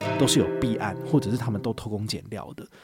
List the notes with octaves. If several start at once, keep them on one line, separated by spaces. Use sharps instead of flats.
C3 E3 D#4